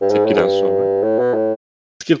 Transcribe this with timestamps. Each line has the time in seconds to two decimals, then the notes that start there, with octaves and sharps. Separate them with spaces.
0.02 G2
0.11 G#2
0.24 A2
0.34 G#2
0.41 G2
1.03 A2
1.19 B2
1.34 A2